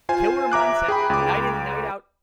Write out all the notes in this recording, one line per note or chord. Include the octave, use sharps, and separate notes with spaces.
F4 C5 G#5
E5 A#5 D6 F#6
G#4 G5 B5
C#2 D6